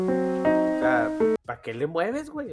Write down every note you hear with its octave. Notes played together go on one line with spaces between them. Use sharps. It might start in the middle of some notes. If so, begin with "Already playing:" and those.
Already playing: F#3
C4
D#4
D#4
A3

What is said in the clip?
O sea, ¿para qué le mueves, güey?